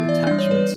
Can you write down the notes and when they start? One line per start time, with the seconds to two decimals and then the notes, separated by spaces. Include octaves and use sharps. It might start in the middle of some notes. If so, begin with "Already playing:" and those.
Already playing: E3 B3 E4 E5
0.09 D5
0.27 G3 D4 D5
0.39 C#5
0.51 B4